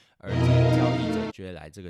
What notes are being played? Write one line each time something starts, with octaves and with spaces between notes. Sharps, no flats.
F2 B2 E4 A#4 D#5
D#4 F5
A3